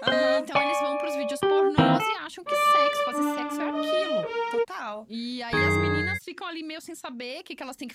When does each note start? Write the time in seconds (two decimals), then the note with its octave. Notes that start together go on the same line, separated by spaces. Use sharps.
0.07 C5 D#5
0.55 D5 G#5 C#6
1.43 G4
1.78 D#3 E3 A#3 C4
2.00 A4
2.50 D5
3.14 D4
3.74 D#5
4.27 A#4
5.53 F#2 D#3 G#4 G#6 C7